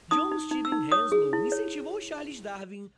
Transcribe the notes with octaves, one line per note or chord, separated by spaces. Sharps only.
D#4 D#6
D#4
D#4
E6
D#4
C#5 D#6
G#4
E4
C#5